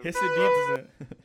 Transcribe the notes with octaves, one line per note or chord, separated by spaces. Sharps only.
B4